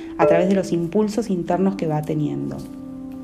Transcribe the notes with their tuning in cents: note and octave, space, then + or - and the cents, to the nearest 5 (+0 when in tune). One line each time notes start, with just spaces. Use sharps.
A4 -25 D5 +30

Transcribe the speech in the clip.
a través de los impulsos internos que va teniendo.